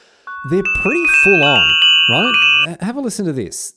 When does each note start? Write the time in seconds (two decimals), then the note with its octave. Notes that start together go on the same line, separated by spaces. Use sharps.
0.27 C#6 F#6
0.65 D#6 F#6 E7
0.86 D#7
1.04 D#6 D#7
1.09 G6
1.14 E7
1.43 C#6 F6 F#7
1.56 F7
1.70 F#7
1.82 D6 F6 F#7
2.20 F#6
2.25 D6
2.34 D#7
2.42 E7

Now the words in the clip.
they're pretty full on, right? Uh, have a listen to this.